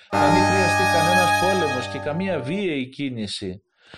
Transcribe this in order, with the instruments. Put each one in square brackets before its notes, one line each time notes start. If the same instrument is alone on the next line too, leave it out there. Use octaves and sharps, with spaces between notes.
[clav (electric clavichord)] G2 [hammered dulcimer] D4 F5 G5 [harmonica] D#5 G#5